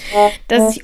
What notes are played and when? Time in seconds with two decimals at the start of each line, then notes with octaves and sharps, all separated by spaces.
0.14 G#3
0.56 A3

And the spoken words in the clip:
das ich